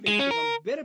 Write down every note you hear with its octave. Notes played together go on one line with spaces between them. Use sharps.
G#3
C#4
A#4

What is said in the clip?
me because I'm a better